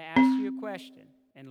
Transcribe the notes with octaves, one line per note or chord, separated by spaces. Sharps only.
C4